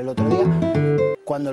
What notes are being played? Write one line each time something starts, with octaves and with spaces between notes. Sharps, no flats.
A2
F#4
E2
E4
D3
C5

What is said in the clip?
el otro día, cuando